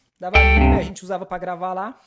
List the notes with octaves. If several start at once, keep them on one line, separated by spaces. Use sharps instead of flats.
C#2 A4 G5
G2 C3